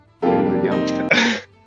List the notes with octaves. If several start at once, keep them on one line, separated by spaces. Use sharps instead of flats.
F2 C3 G3 A#3 F4 A4
D4
D4
C4 D#4